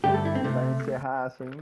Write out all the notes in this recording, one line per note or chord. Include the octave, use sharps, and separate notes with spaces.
G2 D3 A3 G4
A4
E4
C4
C3 A3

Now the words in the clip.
também. Para encerrar, assim,